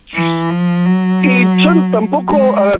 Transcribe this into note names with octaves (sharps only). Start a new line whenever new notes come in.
E3
F3
F#3
G#3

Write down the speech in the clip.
Y yo tampoco,